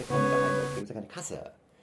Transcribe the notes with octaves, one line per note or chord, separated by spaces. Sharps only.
C#3 B3 B4 C#5